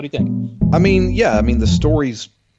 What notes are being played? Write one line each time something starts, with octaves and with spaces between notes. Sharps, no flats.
A#2 G3 A#3 B3
E2 A#2 E3 G#3
F#1 B3 D4
C#2 G#3 A3
F2 A2 E3 F3
A1 A#2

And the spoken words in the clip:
do you think? I mean, yeah, I mean the story's